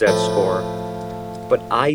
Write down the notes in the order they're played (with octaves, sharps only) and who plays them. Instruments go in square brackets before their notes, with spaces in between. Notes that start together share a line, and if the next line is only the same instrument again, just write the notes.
[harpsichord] A2 F3 A3